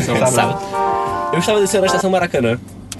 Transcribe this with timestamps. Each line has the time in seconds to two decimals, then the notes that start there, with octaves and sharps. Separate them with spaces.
0.09 G4
0.22 A4
0.35 G3 G4 A#4
0.60 G3
0.72 G4 A#4
0.85 F4
1.11 D4
1.36 G3
1.61 G3
1.86 F4 A4 C5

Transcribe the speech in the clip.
Sábado. Sábado. sábado. Eu estava descendo na estação Maracanã.